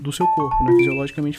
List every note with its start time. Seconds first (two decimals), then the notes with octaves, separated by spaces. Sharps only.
0.21 A5
0.40 C#6
0.51 A5
0.68 F4
0.79 D7
0.91 E7